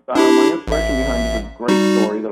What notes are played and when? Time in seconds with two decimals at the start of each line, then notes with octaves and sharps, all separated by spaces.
0.15 D4 E4 G4
0.67 A1 E5
1.68 G3 D#4 F#4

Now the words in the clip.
uh, my inspiration behind is a great story that